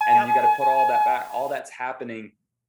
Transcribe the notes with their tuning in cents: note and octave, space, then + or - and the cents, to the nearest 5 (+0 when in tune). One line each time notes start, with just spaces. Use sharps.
G#5 +35